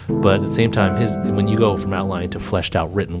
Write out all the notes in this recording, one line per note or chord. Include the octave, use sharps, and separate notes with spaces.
C3 D#3 G#3 B3 E4 A4
G3 G#3 C5 E5 F#5
F#3 G3 B3 D#4 G4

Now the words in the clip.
But at the same time, his when you go from outline to fleshed out written